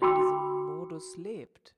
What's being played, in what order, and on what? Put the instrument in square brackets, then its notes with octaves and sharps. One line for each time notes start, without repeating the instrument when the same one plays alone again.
[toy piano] F#4 G5 B5 C6 D6 E6